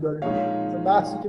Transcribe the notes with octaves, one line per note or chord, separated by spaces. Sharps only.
A#2 F3 G#3 D#4 C#5 F5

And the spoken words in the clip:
داره. مثلا بحثی که